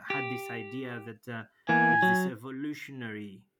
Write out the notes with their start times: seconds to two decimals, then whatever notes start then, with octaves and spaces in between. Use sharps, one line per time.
0.10 G4
1.69 E3 A#3 B3 G#5
2.02 F#3